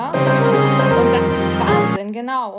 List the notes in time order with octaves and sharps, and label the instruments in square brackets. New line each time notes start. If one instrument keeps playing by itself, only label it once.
[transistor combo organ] C#3 G3 C4 D#4 [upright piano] C5
[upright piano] C5
A#4
[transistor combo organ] C#3 G3 C4 D#4 [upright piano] G#4
[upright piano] C5
[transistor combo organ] F2 D#3 G3 C4 [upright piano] A#4
[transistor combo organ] F2 D#3 G3 C4
[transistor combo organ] A#2 F3 G#3 C#4 [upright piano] G#4